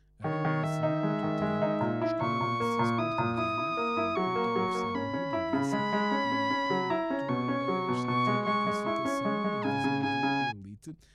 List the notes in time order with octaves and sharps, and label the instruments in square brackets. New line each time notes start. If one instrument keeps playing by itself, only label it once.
[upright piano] D#3 [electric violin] C#5
[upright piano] D#3
[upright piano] D#3 [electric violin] E5
[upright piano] D#4
G#3
D#3
G#3
D#4
A#2
E4
[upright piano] A#2 [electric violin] C#6
[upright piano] A#2
A#3
A#2
[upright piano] E4 [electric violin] D#6
[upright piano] A#2
[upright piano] E4 [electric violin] D#6
[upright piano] E4
A#3
E4
[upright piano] F#3 [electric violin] C#6
[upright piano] A#3
F#3
A#3
[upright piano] C#4 [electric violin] B5
[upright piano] C#4
E4
C#3
[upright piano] G#3 [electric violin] B5
[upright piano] G#3
C#4
C#4
C#4
F#3
[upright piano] E4 [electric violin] A#5
[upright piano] C#4
[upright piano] B2 [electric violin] C#6
[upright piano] C#4
F#3
B2
[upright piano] B2 [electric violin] C#6
[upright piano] G#3
[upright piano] G#3 [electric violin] C#6
[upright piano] G#3
[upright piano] E4 [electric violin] C#6
[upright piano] C#4
G#3
G#3
[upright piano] C#3 [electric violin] G#5
[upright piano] C#3
[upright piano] C#3 [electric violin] G#5
[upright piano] C#3